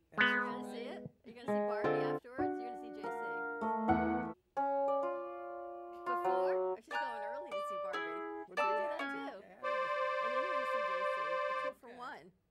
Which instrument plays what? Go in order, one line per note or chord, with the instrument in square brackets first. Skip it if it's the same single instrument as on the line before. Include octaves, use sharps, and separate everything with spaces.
[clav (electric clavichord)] G#3 B3
[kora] G#3
D3 C4 F4
[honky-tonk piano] D4 F#4
[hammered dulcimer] A#4 F5
A3 D#5
[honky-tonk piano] E2 F#5 [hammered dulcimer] E5
[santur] C#4
D5
F4
F4
F#3
[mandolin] D5 G#5 A#5 F#6
D5
E4 G#4
D5 A5 A#5 E6
C#4 G#5
[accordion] C5 D5